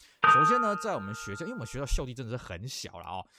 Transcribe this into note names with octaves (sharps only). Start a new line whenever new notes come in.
A#4 A5 D#6 G6